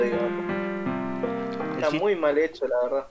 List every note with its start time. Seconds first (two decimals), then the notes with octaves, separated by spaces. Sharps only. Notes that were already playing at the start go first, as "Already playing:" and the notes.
Already playing: G3 G#3
0.12 F3
0.49 G3
0.86 C3
1.23 A#3
1.60 D#3